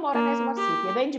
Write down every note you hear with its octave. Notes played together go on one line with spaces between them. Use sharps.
A#3
G4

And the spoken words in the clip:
mora na Smart City e vende